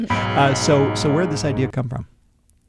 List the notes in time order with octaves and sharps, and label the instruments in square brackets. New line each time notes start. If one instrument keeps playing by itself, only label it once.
[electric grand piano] B1 [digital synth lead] G#2 [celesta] B5 B6 D7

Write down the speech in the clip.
uh, so so where did this idea come from?